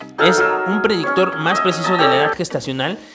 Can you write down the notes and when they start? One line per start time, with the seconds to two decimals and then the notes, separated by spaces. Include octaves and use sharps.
0.18 D#4 G#4 A4 F5
0.38 F#3 A#4 E6
1.03 C#4 C#5
1.51 D#5 E5
1.84 D#5 A5 A#5
1.98 G4 A4 C#5 D5